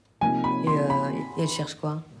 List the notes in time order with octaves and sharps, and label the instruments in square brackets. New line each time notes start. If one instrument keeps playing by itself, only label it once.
[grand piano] C3 F3 A#3 D#4 [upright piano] G#5
[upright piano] B5
C6
B5